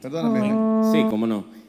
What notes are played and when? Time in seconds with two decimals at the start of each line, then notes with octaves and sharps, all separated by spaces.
0.22 A#3
0.32 A3
0.41 G#3
0.50 A3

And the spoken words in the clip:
Perdóname. Sí, cómo no.